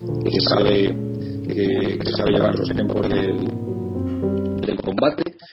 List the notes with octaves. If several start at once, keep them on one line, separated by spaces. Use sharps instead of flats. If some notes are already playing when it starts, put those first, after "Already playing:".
Already playing: A#2 F3 A3
D2
C#3
C#4
G#3
G#2 C#3
F3
G#3
F3
E2 G#2
C3
D#4
B3
A#2
F#3
G2
F#2 C4
G3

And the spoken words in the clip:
que sabe que, que sabe llevar los tiempos del, del combate